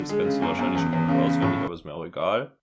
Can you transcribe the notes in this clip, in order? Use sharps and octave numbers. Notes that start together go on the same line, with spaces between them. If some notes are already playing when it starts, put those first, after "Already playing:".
Already playing: D3
G#3
C#3
F#2
F#2
E2
E2
C#3
C#3
A2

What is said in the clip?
Das kennst du wahrscheinlich schon in- und auswendig, aber ist mir auch egal.